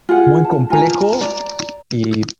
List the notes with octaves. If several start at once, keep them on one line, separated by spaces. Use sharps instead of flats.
F4 G#4 F#5
A5
F4 G#5 A#5
D5 A#5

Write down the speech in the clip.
muy complejo y